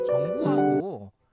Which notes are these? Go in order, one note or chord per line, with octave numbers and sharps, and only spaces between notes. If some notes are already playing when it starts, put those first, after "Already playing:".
Already playing: F#3 C4 B4
D5
D5
D3 G3 D4
F#5